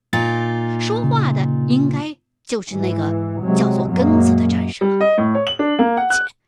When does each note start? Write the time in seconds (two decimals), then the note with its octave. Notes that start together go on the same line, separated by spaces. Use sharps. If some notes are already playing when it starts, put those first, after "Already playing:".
0.13 A#2 D#4 F4 A6
1.04 C#3
2.70 G#2 E3
3.42 C3 F#3 G#3 C4
3.88 F#2 A#2 F#3 G#3 A#3
4.81 G3
5.01 D#5
5.18 A2
5.35 C#5
5.47 F#7
5.59 D4
5.79 A#3
5.97 F#5
6.10 F#6